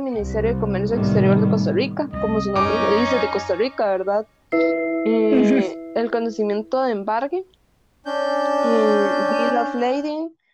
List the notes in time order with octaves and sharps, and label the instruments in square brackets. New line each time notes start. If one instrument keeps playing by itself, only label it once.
[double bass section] C2
A2 C3 D#3 G3 A3 B3
[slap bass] C2 [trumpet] D#5
[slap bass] F#2 [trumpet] C#4 [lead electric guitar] D#4 [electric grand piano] D6
[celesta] E4 B4 E5 E6 C7
[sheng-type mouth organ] C#4 D4 G6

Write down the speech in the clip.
Ministerio de Comercio Exterior de Costa Rica, como su nombre lo dice, de Costa Rica, ¿verdad? Eh, el conocimiento de embargue, eh, Bill of Lading,